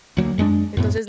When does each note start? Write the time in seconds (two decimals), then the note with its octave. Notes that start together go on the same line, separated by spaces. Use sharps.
0.17 D2 F#3 A#3
0.38 F#2 G#3 A#3 D4
0.77 F#2 A2 B3